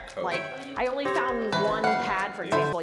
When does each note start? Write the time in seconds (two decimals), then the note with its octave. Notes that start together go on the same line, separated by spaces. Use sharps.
0.31 C#5 E5 G5
1.05 C4 G4 C5 C#5 A#6
1.52 E3 C#4 B4
1.84 E3 G3 F#5 F6 C7
2.52 D3 E4 A4 C5 D5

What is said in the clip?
like I only found one pad, for example.